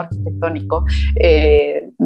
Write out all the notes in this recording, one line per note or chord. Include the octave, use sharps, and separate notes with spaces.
G2
C#2